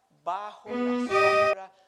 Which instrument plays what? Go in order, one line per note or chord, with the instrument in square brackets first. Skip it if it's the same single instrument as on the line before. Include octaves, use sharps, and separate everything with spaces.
[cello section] B3
G4 D#5